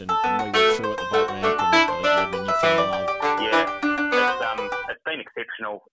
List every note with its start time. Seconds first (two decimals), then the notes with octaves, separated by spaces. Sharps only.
0.09 A4
0.24 B3
0.39 F#4
0.54 A3 F#4
0.69 B3
0.84 C5
0.98 C5
1.13 A3 F#4
1.28 F#4
1.43 A3 D4
1.59 A4
1.73 D4 E4
1.88 C5
2.04 D4 E5
2.17 G4
2.33 B4
2.48 E5
2.63 E3 G4
2.78 D5
2.93 G4
3.08 G4
3.22 D3 D4
3.37 B4
3.52 E3 D4
3.67 G4
3.83 D4
3.98 D4
4.12 B3 F#4
4.28 C5
4.42 G4
4.58 B4
4.72 G4